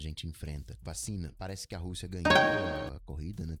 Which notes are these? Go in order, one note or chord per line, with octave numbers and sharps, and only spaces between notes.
D#4
C#5
G5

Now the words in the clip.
gente enfrenta. Vacina, parece que a Rússia ganhou a corrida, né?